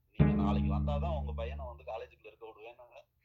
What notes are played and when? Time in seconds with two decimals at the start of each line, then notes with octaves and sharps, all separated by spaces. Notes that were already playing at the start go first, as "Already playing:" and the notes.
0.20 D2 D3 G#3